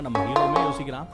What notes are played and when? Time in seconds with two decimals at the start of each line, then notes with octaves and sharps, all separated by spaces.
0.15 C#4
0.36 F4
0.56 C#4